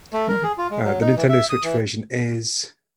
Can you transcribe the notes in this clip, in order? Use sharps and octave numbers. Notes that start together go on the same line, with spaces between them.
A3
A#4
G#4
F4
G#3
F#3
D#4
E3
E5
D#6
E3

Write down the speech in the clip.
Okay. Uh, the Nintendo Switch version is